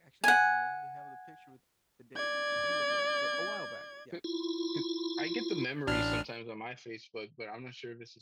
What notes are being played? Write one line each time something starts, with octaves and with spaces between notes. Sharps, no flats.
F#5 G#5
D5 G#6
E4 F4
A1 D4 F6